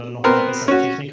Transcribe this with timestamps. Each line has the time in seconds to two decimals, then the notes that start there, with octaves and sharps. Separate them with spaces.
0.24 B3 C4 A#4
0.68 C#4 F#4